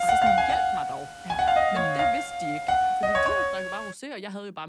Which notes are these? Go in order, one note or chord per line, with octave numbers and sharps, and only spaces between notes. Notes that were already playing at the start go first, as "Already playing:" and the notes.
Already playing: F5
F#5
F5
F#5
G#5
F#5
G#5
F#5
F5
D#5
C#5
F5
F#5
D#5
C#5
C#5